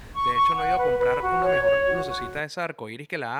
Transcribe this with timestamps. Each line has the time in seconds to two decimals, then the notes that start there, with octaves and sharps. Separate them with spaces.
0.12 C#6
0.34 C#6
0.56 F#5
0.78 B4
0.98 B4
1.20 F#4
1.42 C#5
1.63 C#5
1.85 F#4
2.06 F#4